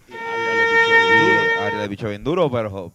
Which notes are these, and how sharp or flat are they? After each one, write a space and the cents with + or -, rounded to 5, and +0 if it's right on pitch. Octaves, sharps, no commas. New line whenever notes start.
A#4 -25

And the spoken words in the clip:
Y Arya le pichó bien Y duro. Arya le bicho bien duro, pero...